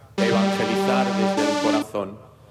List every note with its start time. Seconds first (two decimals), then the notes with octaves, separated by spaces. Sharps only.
0.18 G3
1.37 D4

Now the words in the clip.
evangelizar desde el corazón.